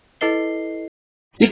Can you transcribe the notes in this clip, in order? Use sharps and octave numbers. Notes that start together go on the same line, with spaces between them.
E4 A4 B4 D#5 C7 G7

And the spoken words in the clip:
Cái